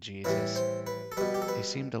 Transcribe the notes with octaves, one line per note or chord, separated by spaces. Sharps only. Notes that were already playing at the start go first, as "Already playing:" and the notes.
A2 E3 G3 B4
C5
B4
A4
B2 G3 B4
G4
A4
B4